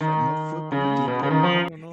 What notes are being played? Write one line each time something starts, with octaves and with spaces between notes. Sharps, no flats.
D#3
C#3
B2
C#3
D#3
F3